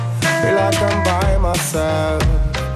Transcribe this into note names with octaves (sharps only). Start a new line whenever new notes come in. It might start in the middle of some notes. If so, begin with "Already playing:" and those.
E4